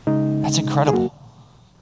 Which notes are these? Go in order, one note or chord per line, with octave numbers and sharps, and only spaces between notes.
C#3 G#3 D#4
G#4
F#3 A#3 F#4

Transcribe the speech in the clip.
That's incredible.